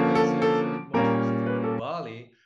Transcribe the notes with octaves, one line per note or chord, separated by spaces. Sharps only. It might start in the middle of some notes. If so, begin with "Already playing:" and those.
Already playing: D3 F3 A#3 C#4
A4
A4
A#2 G3 A#3 C#4 A#4
B4
A4